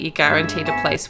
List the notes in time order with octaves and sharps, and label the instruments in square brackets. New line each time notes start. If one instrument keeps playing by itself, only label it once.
[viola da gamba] G2 G#3 A3 [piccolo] E5 [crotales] G#6
[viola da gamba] B3 C4 [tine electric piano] E5 G#5 C#6 [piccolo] B6 [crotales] E7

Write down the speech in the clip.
You're guaranteed a place.